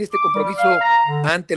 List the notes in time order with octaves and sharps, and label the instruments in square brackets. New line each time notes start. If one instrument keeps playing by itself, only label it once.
[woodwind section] D6
G3
F5
A#5
D3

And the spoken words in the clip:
este compromiso ante